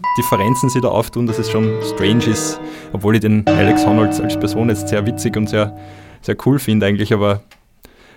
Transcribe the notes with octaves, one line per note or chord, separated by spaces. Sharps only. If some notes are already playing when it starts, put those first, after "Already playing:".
B5
A2
B5
G3
D#4
D#3
B3
F5
G2 D#3 D#4 D5 F#5 E7